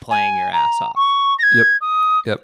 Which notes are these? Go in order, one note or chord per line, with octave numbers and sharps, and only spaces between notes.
G#5
A#5
C#6
A#6
G#6
D#6